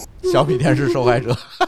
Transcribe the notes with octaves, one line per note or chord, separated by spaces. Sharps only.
F#4
F4
F#4
D#4
F4
F#4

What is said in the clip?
小米电视受害者